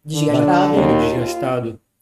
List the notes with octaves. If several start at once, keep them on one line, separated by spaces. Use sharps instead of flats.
D3
D#2
F4